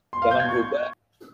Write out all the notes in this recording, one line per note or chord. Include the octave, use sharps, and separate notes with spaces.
C6
F5
G6
G#6
C#6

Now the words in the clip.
zaman berubah.